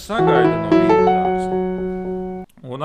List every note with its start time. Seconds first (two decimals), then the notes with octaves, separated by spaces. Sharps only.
0.18 E3 F#4
0.27 A4
0.35 F#4
0.44 E3 E4
0.72 F#3 E4
0.89 A4
0.98 F#3
1.07 F#5
1.25 F#3 F#5
1.52 F#3
1.78 F#3
2.05 F#3